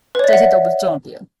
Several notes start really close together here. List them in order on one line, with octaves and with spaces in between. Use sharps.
B4 C#5 D5 E5 F#5